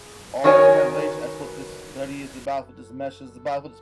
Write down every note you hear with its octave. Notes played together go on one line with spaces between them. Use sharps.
D#3 F#4 A#4 C#5 G#5